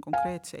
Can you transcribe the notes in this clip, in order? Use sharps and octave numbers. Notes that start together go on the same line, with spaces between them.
F5 G#5